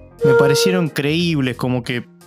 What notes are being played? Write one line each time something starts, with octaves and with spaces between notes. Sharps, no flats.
A#4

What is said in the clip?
me parecieron creíbles, como que